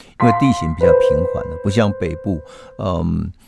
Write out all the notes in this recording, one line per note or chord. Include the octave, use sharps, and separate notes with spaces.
F5 C6 B6
B4 C5